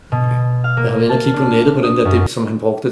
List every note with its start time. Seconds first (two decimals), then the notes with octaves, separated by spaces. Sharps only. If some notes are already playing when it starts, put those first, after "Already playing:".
0.12 B2
0.64 F5
0.77 A#3
1.09 A5
1.34 D4
1.83 D#6
2.05 F#2